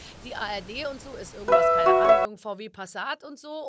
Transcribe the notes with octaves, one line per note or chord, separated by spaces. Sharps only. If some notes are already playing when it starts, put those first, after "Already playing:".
B4 E5
F#4
C#5 E5